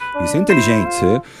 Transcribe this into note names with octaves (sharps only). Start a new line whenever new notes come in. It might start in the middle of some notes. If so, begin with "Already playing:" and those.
Already playing: B4
D4
E4 C5
F4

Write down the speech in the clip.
Isso é inteligente. Você